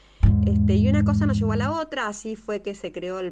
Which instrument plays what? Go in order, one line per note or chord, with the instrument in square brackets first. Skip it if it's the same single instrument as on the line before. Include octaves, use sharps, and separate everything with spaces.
[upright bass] E2 G#2